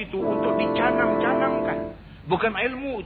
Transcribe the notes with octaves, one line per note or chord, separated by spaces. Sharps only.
C3 F3 A3 D4 E4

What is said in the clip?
itu untuk dicanang-canangkan. Bukan ilmu